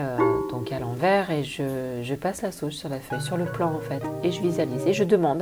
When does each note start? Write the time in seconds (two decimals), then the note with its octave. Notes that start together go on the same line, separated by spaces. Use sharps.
0.18 D#4 E4 F#4 G4 C5
3.10 B2 D3 G#5 F#6
3.45 A#2 B4 C#5 F#6
4.01 D#4 G4 D#5
4.71 C#3